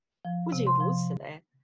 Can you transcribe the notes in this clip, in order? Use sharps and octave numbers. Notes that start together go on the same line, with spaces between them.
F3
C3
C6
F3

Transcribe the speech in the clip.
不仅如此嘞，